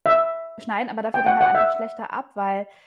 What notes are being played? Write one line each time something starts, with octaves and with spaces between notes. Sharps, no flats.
E5
G5
F#5
F#5
E5